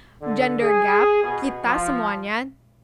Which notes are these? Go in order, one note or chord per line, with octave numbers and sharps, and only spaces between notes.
D3
G#4
B2
F3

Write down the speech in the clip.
gender gap, kita semuanya